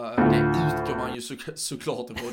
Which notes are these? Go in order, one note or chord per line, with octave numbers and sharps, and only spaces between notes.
D2 A2 F4